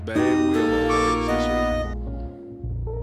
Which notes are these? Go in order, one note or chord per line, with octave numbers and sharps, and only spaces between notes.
D#4 F#4 G4 D#6
A#3 A4
C#6 D6
B3 D#5